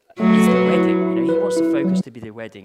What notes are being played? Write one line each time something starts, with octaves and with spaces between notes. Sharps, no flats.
F#3 A3
B4
E4
E4
B4
E4
F#3